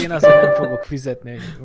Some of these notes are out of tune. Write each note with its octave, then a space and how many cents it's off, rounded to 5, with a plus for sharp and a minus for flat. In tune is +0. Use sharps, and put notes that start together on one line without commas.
D5 +5